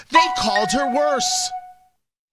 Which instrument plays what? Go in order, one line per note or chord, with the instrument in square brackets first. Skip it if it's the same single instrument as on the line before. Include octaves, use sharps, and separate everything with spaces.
[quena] F#5 [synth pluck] B5
[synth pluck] A#6